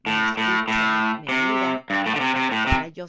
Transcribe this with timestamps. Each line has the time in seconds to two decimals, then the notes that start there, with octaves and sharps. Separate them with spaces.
0.06 A2
0.37 A2
0.68 A2
1.29 C3
1.90 G2
2.06 A2
2.16 D3
2.21 C3
2.36 C3
2.51 A2
2.67 C3